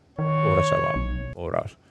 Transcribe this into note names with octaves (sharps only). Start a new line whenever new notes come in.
D#3 C#5
B1